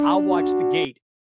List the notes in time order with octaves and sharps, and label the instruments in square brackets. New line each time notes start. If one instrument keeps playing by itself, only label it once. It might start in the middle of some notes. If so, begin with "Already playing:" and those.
Already playing: [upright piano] D4
[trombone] F#4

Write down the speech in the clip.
I'll watch the gate